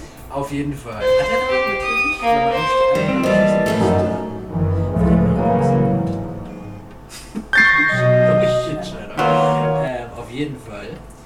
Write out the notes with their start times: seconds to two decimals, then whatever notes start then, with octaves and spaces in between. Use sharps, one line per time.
1.01 C5
1.50 G4
1.83 D#6
2.21 A#3
2.52 C5
2.95 D#3 G3
3.08 C4
3.23 E3 G3 A#3 D#5 A5
3.66 A2 C#3 A3
3.81 F#2 D#4
4.49 F#1 D#3 E3
4.91 C#2 A2 E3 F3 G#3 A3
5.34 C#3 E3 F#3 A#3
5.85 G#2
7.53 C#6 G6 A6 A#6 C7
7.91 B2 F#3 D#5
9.17 B2 D#3 F#3 A#3 F4 C#5